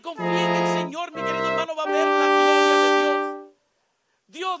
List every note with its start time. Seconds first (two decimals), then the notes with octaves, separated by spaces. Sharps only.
0.19 F3 A3 E4 G#4 D#5 A#5
1.15 C2 A#4 C5 E5
1.86 D4 G4